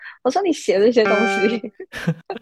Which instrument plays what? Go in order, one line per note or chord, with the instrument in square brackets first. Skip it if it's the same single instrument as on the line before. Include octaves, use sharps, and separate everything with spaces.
[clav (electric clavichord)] G3 [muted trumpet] G5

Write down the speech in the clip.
我说你写这些东西，